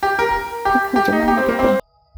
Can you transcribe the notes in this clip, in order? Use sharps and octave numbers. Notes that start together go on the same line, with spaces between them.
G4
A#4
G4
G4
D#4
G4
C4
A#3
C4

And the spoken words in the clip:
他靠着妈妈的背，